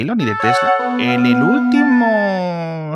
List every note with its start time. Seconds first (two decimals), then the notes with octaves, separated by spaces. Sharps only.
0.20 A4
0.40 C#5 F#5
0.79 B3
1.08 F5
1.76 A5